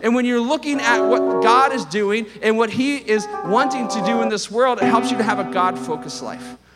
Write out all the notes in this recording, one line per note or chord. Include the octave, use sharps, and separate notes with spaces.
C#3 D5 F#5
F#4 E5
C#4 A#4
G#4
G4
C4
F3
D5
G3
C#5
B2
C3 B3 G4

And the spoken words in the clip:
And when you're looking at what God is doing and what He is wanting to do in this world, it helps you to have a God focused life.